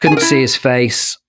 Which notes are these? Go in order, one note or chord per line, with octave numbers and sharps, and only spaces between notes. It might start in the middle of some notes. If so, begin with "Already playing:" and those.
G#5
G#4
A#4
E4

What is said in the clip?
Couldn't see his face.